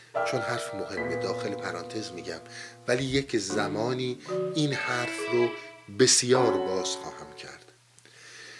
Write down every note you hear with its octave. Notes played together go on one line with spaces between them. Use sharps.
A#4 D5 E5 G5 F6
A#2 B3 B6
D#3 A3 D4 F4 F#4 A4
D3 F3 F#4 D5
A4
E4 C#5
G#4
C#4 F#4 A4 F#5 B5 C6